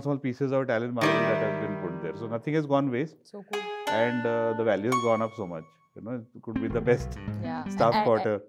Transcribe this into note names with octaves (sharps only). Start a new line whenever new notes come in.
D#3 G3 E4
G#4
D4
C#6
C4
E1
C#3
B1
G2
G#2
B3
G3
D3
A3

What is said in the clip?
small pieces of Italian marble that has been put there. So nothing has gone waste, so cool and uh, the value has gone up so much. You know, it could be the best. yeah Staff I- I- quarter.